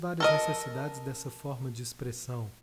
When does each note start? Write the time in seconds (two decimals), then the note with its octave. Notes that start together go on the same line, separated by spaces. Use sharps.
0.20 A4 A#4 D#5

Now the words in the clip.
várias necessidades dessa forma de expressão